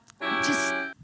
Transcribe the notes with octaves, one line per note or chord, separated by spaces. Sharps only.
F#3 C#4 E4 G4 G5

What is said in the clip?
just